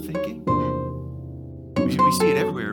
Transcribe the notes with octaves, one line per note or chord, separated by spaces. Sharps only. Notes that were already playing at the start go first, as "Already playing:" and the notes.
Already playing: D#2 D3 F#3
C#5
E2 C3 F3 A#3 D4 C5
F#2 C#3 F#3 B3 D#4 C#5
C5
A4